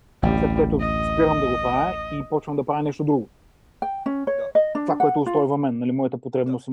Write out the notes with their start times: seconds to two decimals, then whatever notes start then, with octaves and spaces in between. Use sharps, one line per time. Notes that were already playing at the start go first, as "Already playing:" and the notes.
0.23 A1 D2 G3
0.80 D#5
3.82 G5
4.06 C#4
4.27 C#5
4.55 D#5
4.75 D4
5.00 F#5
5.26 F4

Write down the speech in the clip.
след което спирам да го правя и почвам да правя нещо друго. Да. Това, което устройва мен, нали, моята потребност да.